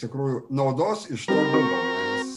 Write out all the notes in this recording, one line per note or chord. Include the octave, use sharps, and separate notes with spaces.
G3 C4 D#4 A#4
C4 F#4 C#6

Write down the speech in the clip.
tikrųjų naudos iš to buvo, nes